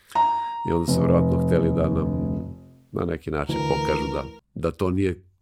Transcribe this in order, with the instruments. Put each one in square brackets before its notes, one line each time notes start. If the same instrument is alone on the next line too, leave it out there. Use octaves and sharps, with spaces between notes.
[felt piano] A#5
F1
[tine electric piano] D2 [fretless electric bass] E3 [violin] A#4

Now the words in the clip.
i onda su vratno hteli da nam na neki način pokažu da, da to nije